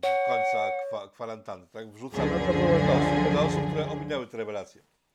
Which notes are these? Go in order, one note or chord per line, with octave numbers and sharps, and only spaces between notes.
C#5 F#5
C#2 F#2 D3 F3 G#4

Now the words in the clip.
końca kwa, kwarantanny. Tak? Wrzucam No to było dla, tak, osób, to- dla osób, które ominęły te rewelacje.